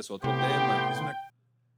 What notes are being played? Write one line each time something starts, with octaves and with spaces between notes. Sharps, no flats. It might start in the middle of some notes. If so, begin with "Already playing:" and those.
A2 C3 B3 G4 G5 C6